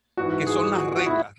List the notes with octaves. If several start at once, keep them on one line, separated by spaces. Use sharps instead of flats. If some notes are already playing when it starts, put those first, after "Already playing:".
G#2 E3 F#4
G#4
F#4
F#4
E4